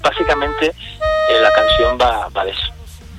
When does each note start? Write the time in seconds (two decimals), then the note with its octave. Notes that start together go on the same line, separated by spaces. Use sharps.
0.17 A4
1.01 D#5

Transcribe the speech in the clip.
Básicamente eh, la canción va, va de eso.